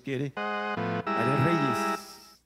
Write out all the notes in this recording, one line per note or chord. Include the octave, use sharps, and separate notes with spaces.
G#3 C5 D#5 F#5
A2 F3 B3
G3 G#3 E4 A#5 E6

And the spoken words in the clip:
quiere. Haré reyes